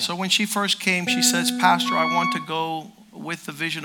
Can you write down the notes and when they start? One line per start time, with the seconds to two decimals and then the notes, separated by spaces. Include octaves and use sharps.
1.07 B3
1.86 C#6